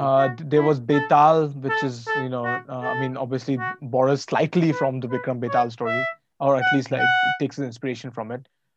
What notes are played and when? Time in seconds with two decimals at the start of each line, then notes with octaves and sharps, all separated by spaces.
0.18 F#4
0.56 E4
0.93 A4
1.69 A4
2.07 A4
2.44 F#4
2.82 A4
3.59 F#4
4.72 B4
5.10 B4
5.48 C#5
5.85 E5
6.61 F#5
6.99 F#5